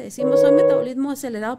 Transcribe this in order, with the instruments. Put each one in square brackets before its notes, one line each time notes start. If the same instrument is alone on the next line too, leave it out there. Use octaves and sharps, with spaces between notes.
[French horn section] D#3 B4 C#5